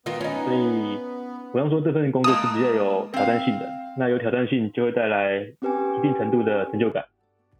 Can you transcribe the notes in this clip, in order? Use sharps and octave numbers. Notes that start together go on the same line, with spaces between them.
D#3 B3 F4
C#4 D#4
G#3 A#3 A5 D#6
C4 F5
C4 C#4 G4 B4 G5 G#5